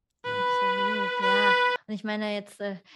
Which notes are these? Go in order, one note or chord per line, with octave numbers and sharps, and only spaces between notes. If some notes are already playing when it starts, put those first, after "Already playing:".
B4
B4